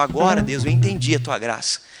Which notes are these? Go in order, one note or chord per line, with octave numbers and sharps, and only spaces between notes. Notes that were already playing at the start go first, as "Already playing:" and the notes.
E3
F#3
G#3
C#3
A2
B2
A2
B2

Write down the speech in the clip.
Agora, Deus, eu entendi a tua graça.